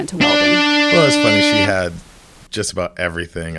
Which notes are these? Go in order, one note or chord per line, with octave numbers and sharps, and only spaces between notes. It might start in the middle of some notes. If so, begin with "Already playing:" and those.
D4 D5